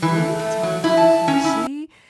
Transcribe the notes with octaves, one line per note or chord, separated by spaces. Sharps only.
E3
A3
A3
F#3
E4
A5
C#4
E4